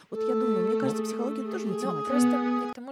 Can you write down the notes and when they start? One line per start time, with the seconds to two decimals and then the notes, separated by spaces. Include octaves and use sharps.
0.14 A3 A4
0.92 G#4
1.18 A4
1.44 G#4
1.61 G4
1.69 G#4
2.09 B3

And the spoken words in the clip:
вот я думаю, мне кажется, ну, психология тоже математика. Ну, просто я к тому,